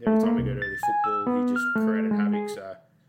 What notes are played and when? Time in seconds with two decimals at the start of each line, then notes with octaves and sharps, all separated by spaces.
0.07 A3
0.23 A#3
0.38 C2
0.62 A6
0.83 G#5
1.04 E6
1.27 B3
1.56 F6
1.76 A3
2.11 G#3
2.33 G#4